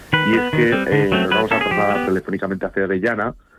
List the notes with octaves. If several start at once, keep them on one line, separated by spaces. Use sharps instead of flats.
D#3 B4
G#3
B3
D#3
G3 C4
D3
F#3 A3 C4
F#3 B4
A#3 C#4 A4
G#4
F3 G4
G#3
B3